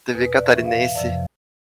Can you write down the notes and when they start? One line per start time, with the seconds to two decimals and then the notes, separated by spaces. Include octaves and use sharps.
0.14 E2 B2 B4
0.25 B4
0.34 D5
0.44 E5
0.55 A2 E3 E5
0.65 F5
0.75 E5
0.95 F2 C3 F3 D5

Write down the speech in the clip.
TV catarinense.